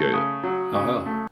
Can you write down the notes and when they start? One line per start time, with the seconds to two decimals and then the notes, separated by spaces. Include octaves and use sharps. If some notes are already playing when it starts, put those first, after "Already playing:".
Already playing: A3
0.13 C#3
0.44 F#3
0.75 C#3
1.06 A3